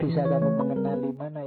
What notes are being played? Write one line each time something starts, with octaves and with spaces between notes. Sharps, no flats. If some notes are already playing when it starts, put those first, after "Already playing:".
E3
E3 C#5
A3 C#5
C4 B4
G3 A#4
B3 B4